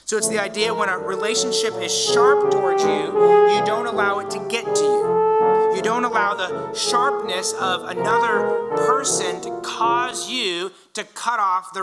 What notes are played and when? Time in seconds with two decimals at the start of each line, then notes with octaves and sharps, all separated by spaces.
0.20 E2 C#3 F3 A3
0.57 G#2 F3 G#3 A#4
0.94 F#2 D#3 G3 A4
1.31 F#2 D#3 F#3 A#3
1.69 A#2 F#3 A#3
2.05 F2 C3 D#3 F#3 B3 G#4
2.42 E2 C#3 F#3 G4
2.79 G2 D#3 G#3 B3
3.15 C#3 F3 A3 G#4
3.52 E2 C3 E3 G3 A#3
3.89 G#2 E3 G#3 B3 G4
4.27 C#3 F#3 A3
4.63 C3 D#3 G3 G#4
5.00 F2 C3 F3 A4
5.38 F#2 D3 F#3 A#3
5.74 E2 C#3 F3 A3
6.11 A#2 G3 A#3 A#4
6.47 F#2 C#3 E3 A3 A4
6.84 A2 F3 A#3 G#4
7.21 A#2 G3 A#3 A4
7.58 E2 B2 F#3 A3
7.95 E2 C3 F3 A#4
8.32 B2 G#3 B3 A#4
8.70 F#2 D3 F3 A4
9.06 C3 E3 G3 A#3 F#4
9.42 A#2 G3 A#3 F4
9.79 E2 C#3 F#3 A#3 F4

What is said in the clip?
So it's the idea when a relationship is sharp towards you, you don't allow it to get to you. You don't allow the sharpness of another person to cause you to cut off the